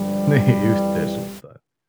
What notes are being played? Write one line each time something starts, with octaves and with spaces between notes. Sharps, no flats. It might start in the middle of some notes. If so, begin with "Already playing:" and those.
Already playing: G2 D3 F3 G3
F2
E3